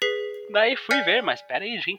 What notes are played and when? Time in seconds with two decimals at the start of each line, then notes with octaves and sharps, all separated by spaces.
0.02 G#4 B4 B6 C7
0.91 D5 G#5 F6 G6 B6 C#7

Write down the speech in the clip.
Daí fui ver, mas peraí, gente,